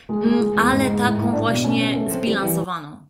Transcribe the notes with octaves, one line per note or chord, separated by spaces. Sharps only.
G#3
G#3
G#3
E2
G#2
G#2
A2
A2
D4
B2
C#4
C#4
A3
C4
G3
E3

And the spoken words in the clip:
ale taką właśnie zbilansowaną.